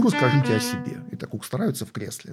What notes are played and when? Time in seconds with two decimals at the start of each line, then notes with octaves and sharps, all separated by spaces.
0.12 D4
0.44 B3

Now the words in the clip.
расскажите о себе. И так устраивается в кресле.